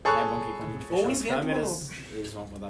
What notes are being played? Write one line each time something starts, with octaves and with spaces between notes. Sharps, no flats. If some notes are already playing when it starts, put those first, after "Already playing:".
G#4 A4 C#5 B5 C#6 F#6